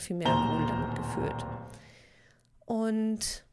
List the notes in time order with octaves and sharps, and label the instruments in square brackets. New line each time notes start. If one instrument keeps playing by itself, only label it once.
[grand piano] D1 D#2 A#2 C5 A#5 G7